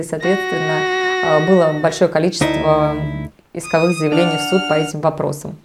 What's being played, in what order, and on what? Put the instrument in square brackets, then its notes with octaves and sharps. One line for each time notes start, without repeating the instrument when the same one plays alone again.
[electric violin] F#4 A#6
[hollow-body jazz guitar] D2 D#4 E4
[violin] D#6
[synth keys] D4 [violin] F#5 F6